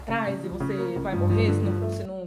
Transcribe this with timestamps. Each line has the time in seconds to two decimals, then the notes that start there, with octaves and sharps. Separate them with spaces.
0.09 C#3
0.27 C#3
0.44 F3
0.60 C#3
0.78 A#3
0.96 C#3
1.12 G2 F3
1.30 F3
1.48 D3
1.65 F3
1.82 A3